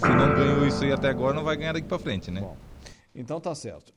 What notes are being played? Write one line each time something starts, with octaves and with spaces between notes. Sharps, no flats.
A1 E2 G2 D3 F3